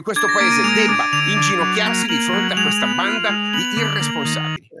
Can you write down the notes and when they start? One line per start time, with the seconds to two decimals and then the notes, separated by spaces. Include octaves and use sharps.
0.16 D4 G#6
0.29 A#6
0.40 A#3 D7
0.52 D#7
0.64 G#3 F7
0.88 D4
1.13 D3 F7
1.36 D4
1.60 F#3
1.85 A#3
2.09 A#3 F#7
2.33 F#3
2.57 G#3 F7
2.82 B3
3.05 F4
3.29 G#3
3.53 B3 F#7
3.77 D3
4.01 A#3
4.25 D#3